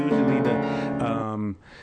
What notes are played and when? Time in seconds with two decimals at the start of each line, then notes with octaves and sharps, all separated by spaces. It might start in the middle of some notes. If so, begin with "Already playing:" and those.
Already playing: F3 C#4
0.10 D2 A3
0.28 C#3
0.44 D2
0.62 A#4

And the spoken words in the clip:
usually the um